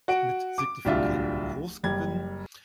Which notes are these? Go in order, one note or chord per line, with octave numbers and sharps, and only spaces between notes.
F#4 F#5 D7
D6 D7
D1 C2 D4 F4 E5
F#1 G3 G#6